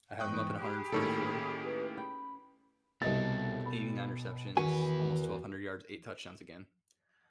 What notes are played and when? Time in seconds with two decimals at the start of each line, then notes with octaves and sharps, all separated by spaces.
0.20 E2 G#2 G5 C#6 D#6 F#6
0.62 G4 G#4 B5
0.92 A2 D#3 A#3 C#4 A4
1.65 B4
1.97 G5 B5
3.02 C2 B2 A4 D#5 A6
3.66 B5
4.57 E2 D#3 F#4 B4 G#5